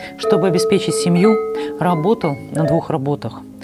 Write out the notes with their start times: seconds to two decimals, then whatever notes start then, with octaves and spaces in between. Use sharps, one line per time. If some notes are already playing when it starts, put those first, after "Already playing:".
Already playing: C#5 F#5
0.23 A4 E5
0.57 A4
0.90 A4
1.16 G5
1.24 A4 F#5
1.56 D4
1.90 F#4 F#5
2.23 C#5 G5
2.56 C#5 D5
2.65 E5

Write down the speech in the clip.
чтобы обеспечить семью, работал на двух работах.